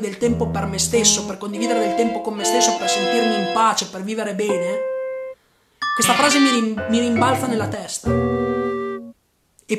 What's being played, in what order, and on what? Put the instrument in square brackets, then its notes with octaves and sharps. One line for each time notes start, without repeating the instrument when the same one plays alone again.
[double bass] E2
G#3
[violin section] E4 C5 F5
A3 F4 A4 F#6
B3 F4 E6 G#6
[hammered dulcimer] C5
[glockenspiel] D6 A6
[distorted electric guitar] F#3
B3 F4
G4
[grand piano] F#2 [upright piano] C5 F#6
[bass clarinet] G#2 [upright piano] C#3 F4 C#7 [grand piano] E5
[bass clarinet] G#3
G#2
[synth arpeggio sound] E2 B2 [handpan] A#3 C#5 [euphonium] B3 [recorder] G4